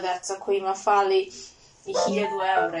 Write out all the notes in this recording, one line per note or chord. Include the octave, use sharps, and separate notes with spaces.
B4 C5 D5 D#5 F5 A5
G3 C#5
A5
F#5 A#5
A4 E5 F#5 F6 F#6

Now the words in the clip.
deca kojima fali i 1000 evra